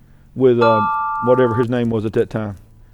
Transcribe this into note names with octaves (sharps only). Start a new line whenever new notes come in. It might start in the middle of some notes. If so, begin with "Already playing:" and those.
A5 D6 F6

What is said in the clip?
with uh, whatever his name was at that time